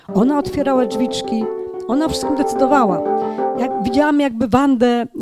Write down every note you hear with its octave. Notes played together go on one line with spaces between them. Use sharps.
G3
F#4
F#4
G3
C4 A4
C4 A4
C4 A4
C4 G4
F#4 A4
F#4
F#4
C4
C4 A4 C5
C4 G4 A#4
A#4
G4 A4
C4 G4
A3 G4
D4 G4
A4
A3 G4
A3 A4
C4 G4 A#4
C4
G4
G4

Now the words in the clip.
Ona otwierała drzwiczki, ona wszystkim decydowała. Jak, widziałam jakby Wandę